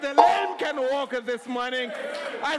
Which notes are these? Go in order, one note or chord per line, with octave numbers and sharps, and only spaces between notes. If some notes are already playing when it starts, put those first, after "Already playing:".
F5 G#5 A#5